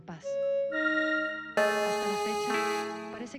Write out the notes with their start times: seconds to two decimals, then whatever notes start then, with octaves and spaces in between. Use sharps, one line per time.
0.25 C#5
0.71 D#4 F6 A#6
1.57 A3 G#4 D#5
2.50 A3 E4